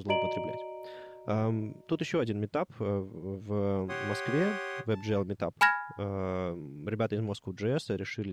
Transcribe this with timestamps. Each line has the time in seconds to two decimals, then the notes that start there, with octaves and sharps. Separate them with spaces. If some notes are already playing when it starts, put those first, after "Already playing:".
0.08 F#4 D5 D#5 A#5 D7 F#7
3.89 G4 C#5 F#5 C6 D#6
4.92 A5
5.61 G#5 B5 F6 G#6 A#6